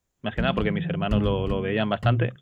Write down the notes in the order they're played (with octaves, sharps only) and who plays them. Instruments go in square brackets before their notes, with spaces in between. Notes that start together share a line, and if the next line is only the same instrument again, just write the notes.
[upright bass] F3 G3
D#3 F3
G#2 C#3
G#1 C#3
C#3 A3
A#2 E4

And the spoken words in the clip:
Más que nada porque mis hermanos lo, lo veían bastante.